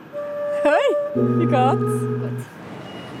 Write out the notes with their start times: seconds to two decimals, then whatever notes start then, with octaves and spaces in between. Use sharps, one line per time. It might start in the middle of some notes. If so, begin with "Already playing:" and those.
0.13 D5
1.15 B2 A#3 G#4